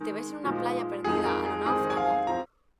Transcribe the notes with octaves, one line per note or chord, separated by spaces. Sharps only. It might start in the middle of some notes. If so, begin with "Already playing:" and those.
Already playing: D#3 G#3 D#4
A#2 F3 G#3 D#4
F2 F3 G#3 D#4 G#4
A#4
G#4
D#3 G#3 C4 D#4 G#4
G#5
F5
F3 C4 A#5